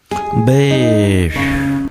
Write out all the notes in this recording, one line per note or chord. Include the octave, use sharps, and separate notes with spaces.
G#4
D#4
C#3